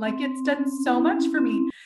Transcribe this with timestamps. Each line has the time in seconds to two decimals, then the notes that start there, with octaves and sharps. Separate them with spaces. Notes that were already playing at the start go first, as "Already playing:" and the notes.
0.06 C4
0.45 C#4
0.86 E4
1.11 C#4
1.38 C4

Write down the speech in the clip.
Like it's done so much for me.